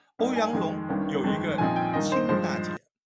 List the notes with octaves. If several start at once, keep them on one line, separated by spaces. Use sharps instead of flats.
G2 G3 A#3 D#4
G#5
F2 D#3 G#3
G1 G2 D#3 A#3 C#4
G1 F2 D#3 G#3
A#1 A#2 F3 C4 D#4 G#5
G5
G2 D#3 A#3 D#4 D#5
C5
G2 F3 G#3 C5